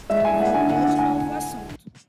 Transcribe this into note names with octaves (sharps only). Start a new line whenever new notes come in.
G#3 E5
G#5
G#3
F#5
D3 G#5
F#5
D3
F#5
G#5